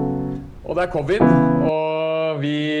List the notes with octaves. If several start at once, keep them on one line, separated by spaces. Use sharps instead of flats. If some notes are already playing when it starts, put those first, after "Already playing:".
Already playing: C#3 F#3 B3 F#4 A4
C#3 E3 B3 E4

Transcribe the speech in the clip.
Og det er covid, og vi